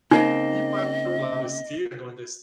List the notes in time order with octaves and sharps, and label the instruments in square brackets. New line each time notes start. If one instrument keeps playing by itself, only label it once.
[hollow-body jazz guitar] C#3 A#3 C4 [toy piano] D#4 [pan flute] D#5